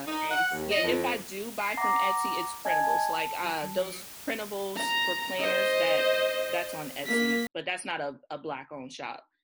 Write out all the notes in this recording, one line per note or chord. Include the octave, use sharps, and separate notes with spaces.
D#4
F#5
D#2
D#5
F2
C7
F#5 A#5 D6 A#6
D#5 G#5 A5 G#6
A5
A#5
C5 D#5
A#3 B6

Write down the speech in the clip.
not the case. Yeah, if I do buy from Etsy, it's printables. Like uh, mm-hmm. those printables for planners that that's on Etsy, but that's not a, a black owned shop.